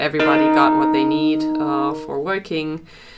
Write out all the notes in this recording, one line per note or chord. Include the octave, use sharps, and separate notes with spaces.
D#4 A#4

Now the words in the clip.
everybody got what they need for working